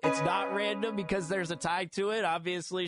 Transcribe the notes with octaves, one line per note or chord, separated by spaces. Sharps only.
C#4 B4 D#5 G#5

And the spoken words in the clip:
it's not random because there's a tie to it. Obviously,